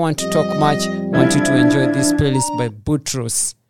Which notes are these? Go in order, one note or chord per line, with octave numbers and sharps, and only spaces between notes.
F2 G3 D#5
D3 F3 D4 E4 G#6
A#5